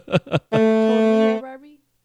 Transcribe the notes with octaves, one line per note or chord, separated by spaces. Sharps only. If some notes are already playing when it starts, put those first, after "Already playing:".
A3